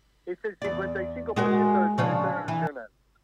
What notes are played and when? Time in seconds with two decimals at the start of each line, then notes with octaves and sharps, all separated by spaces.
0.62 E2 D5
1.36 G#3 F#4 A#4
1.98 C#3 F3 D4
2.48 E3